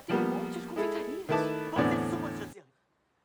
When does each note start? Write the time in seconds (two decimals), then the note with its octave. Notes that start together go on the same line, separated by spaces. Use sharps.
0.09 F3 G3 A#3 B3
0.76 G#3 E4 A4
1.29 D#3 A3 E4 B4 A5 D6
1.76 E2 A2 D3 B3 C4 D5